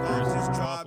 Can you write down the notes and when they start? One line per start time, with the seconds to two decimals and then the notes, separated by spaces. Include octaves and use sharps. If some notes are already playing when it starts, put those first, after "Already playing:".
Already playing: C2 B4
0.09 B2
0.26 F#3